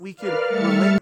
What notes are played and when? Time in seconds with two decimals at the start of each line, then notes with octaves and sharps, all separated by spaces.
0.15 A#4 B4 D5 F5 F6
0.47 G3 A3 E5 F6 A6 C#7